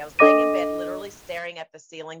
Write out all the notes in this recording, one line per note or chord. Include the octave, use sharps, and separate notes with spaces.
D4 A4 D#5 D6 A#6 D#7